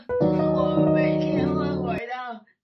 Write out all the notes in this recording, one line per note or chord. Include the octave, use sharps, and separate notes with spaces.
B4
D#2 D#3 F#3 D5
D#5
D5
D#2 D#3 F#3 D5
D#5
D5
F2 D3 F#3